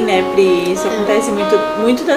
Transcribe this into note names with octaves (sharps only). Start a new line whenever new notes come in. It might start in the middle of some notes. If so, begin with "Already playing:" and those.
Already playing: F#4 G#4
C#4
C#4
D#4
C#4
D#4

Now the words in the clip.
né, Pri? Isso acontece muito, muito da